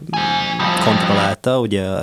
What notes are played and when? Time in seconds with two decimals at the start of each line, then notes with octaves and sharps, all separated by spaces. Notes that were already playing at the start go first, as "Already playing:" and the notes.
0.14 C5 G#5
0.60 F3 G3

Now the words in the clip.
kontrollálta, ugye